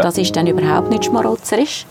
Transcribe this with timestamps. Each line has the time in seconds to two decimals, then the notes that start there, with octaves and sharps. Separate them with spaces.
0.14 G#2
0.42 F#3
0.70 G#2 G#4
0.98 F#3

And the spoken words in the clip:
Das ist dann überhaupt nicht schmarotzerisch.